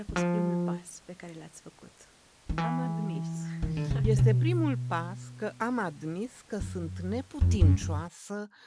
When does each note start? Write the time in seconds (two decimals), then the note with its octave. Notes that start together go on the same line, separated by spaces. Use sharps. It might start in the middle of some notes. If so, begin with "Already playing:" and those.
0.09 E3
0.16 F3
2.49 D#3
2.58 E3
3.62 D#3
3.77 D3
3.90 C#3
4.04 C3
4.19 B2
6.60 F#2
7.41 F2
7.61 F#2
7.81 F#2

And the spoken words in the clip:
a fost primul pas pe care l-ați făcut. Am admis. Este primul pas că am admis că sunt neputincioasă